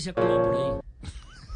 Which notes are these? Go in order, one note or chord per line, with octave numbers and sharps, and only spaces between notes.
A#2 C#3 F3 C#5